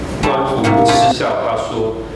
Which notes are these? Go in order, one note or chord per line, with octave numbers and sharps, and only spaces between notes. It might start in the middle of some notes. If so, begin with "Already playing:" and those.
G3 A3 E4 A5
A2 C3 A#3 F#5
D4 E4 F4 G4 C#5 D5